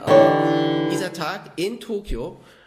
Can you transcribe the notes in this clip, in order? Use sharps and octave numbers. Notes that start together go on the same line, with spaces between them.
D3 E3 D#4 G4 A#4 C#5